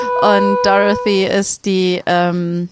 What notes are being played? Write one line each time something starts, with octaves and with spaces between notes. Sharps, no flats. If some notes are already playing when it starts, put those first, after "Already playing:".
Already playing: B4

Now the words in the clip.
Und Dorothy ist die, ähm,